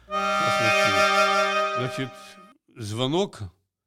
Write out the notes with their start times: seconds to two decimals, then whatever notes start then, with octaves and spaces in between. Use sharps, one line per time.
0.10 G3 D#5